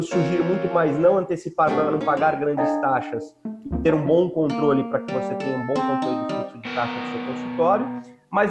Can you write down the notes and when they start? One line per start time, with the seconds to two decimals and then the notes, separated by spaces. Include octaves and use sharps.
0.11 E3 C4 F4 A#4 C#5
1.67 G#2 C3 G3 A3 D4 F#4
2.01 C#4 D#4
2.17 F2 G#3
2.57 D4 E4 A4 D#5 F5 G5
3.45 A3
3.71 D2 F3 A#3 C4
3.88 D#4 C#5 E5 A5 A#5
4.05 F3 C#4 E5
4.50 A#3
5.08 G3
5.40 A4
5.76 C4
6.02 D#4
6.29 G3
6.65 B2 A#4